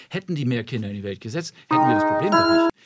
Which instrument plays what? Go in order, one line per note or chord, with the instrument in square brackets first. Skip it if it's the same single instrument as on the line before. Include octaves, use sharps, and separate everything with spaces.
[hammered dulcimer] G#3 A#4 G5 [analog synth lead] D#4
[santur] E4 [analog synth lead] F6